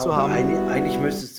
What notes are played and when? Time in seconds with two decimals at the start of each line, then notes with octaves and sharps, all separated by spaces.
0.16 G3 B3 E4 F#4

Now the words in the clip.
zu haben. eigentli eigentlich müsstest